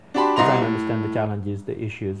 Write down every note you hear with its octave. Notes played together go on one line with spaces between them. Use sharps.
D4 F#4 G4 A5 B5 C6
C2 C3 D#5 A#5 C6 F7
A2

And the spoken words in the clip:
We try and understand the challenges, the issues.